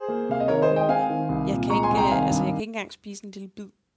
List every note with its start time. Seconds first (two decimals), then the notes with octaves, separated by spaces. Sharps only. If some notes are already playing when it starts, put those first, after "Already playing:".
Already playing: G#4 C5
0.08 A#3
0.29 C3 F5
0.40 D#5
0.48 D#3 A#4 C#5
0.62 C5 D#5
0.70 G#3
0.76 D#5 G5
0.89 C4 F5 G#5
1.10 D#3
1.29 C2
1.50 A#2
1.70 G#3 A#5 C#6
1.83 G#5 C6
1.91 C2
1.97 G5 A#5
2.10 D#3 F5 G#5
2.30 G2